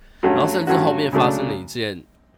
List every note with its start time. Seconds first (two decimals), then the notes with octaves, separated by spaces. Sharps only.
0.23 G2 F#3 A3 C#4 F#4
0.67 G2 F#3 A3 C#4 F#4
1.12 C#2 C#3 F#3 A3 D4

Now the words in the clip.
然后甚至后面发生了一件